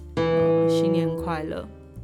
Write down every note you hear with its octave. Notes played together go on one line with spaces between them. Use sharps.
E3